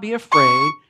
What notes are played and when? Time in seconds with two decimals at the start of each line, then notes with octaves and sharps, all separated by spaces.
0.32 C#6